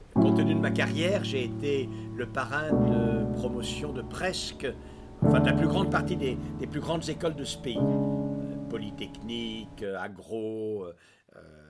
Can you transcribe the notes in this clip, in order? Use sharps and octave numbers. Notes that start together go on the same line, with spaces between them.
A2 F#3 C#4 E4
C#2 B2 A3 D4
E2 D3 A3
C#3 G#3 D4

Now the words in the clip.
compte tenu de ma carrière, j'ai été le parrain de promotion de presque enfin de la plus grande partie des, plus grandes écoles de ce pays. Euh, Polytechnique, euh, Agro,